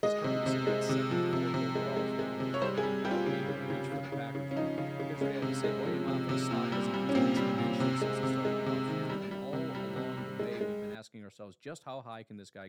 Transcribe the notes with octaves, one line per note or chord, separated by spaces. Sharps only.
G#3 D#5
C3
C3
G#3
C3
F3
C3
C3
G#3
G#3
G#3
C3
C#5
G3 C5
G#4
G3
G3 G4
F4
C#3
C#3
C#3
C#3
C#3
C#3
C#4
F3 D#4
C#3
C#3
G#3 C#4
C3
G#3
F3
C3
C3
A#2
G3
G3
C#4
A#2 C4
G3
A#2
C3
G#3
C3
G#3
C3
D#3
G3
G3
C3
G3
C3
G3
G#3
G#3